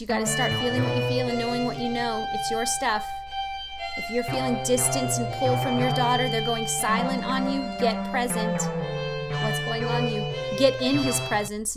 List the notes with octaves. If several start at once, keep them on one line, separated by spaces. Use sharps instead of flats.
A3
D3 D5
A2
B2 B4
C3 F5
D3
C3 G5
D3
C3
G5
B2 F5
C3 G5
C3 F5
B2
A2 G5
B2
C3
D3 G5
A3 F5
G3
F3
G3
G3
G3
F3 A4
E3
D3 C5
D3 D5
D3 B4
C3 C5
B2
C3 E5
C3
C3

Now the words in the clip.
you got to start feeling what you feel and knowing what you know. It's your stuff. If you're feeling distance and pull from your daughter, they're going silent on you, get present. What's going on you? Get in his presence